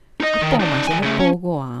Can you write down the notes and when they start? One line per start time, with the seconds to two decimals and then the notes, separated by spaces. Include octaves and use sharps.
0.20 D#4 D#5
0.42 D#3
0.60 D#4 D5
0.87 D#3 G#5
1.03 C#3 A3
1.19 C#4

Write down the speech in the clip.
啊，补嘛是爱补过啊！